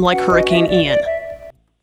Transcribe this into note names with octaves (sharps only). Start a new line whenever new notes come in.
C#4 F#4 B4 F#5
D#5
E5
D#5
D5
D5
E5